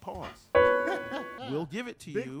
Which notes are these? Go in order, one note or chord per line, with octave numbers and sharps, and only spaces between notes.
B4 C#5